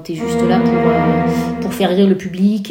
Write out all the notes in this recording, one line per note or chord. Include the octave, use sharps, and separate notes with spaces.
E2 F3 A#3 B3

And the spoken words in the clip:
t'es juste là pour, euh, pour faire rire le public